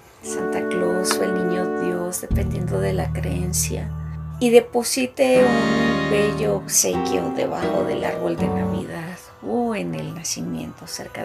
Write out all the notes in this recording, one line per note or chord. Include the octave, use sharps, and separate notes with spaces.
A3 D4 F#4
D#2 A#2
D#2 G3 G#3 C#4 F4 D#5
C4 F#4 G4 A#4
G3 D#4 F#4 A#4 E5
A#4 D#5
D2 G2 F#3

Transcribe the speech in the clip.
Santa Claus o el niño Dios, dependiendo de la creencia, y deposite un bello obsequio debajo del árbol de Navidad o en el nacimiento, cerca